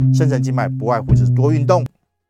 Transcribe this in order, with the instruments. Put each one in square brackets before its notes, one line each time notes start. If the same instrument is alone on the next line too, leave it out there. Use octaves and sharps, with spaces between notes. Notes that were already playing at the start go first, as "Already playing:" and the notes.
Already playing: [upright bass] C3
B2